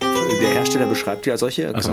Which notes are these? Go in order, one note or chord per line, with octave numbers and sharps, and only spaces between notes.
C4 G4
B4
F3
B4
C3
G#4
C3
C4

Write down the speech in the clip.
Der Hersteller beschreibt die als solche, kann so.